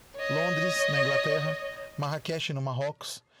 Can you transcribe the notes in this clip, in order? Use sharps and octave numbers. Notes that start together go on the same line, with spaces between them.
C#5 D#5